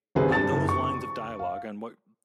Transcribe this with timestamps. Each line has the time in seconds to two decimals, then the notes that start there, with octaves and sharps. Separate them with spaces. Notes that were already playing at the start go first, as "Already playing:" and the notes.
0.15 G#1 C#2 C3 G#4 B4 C5
0.32 G2 A5 A6
0.52 F#1
0.69 C#6
1.39 F5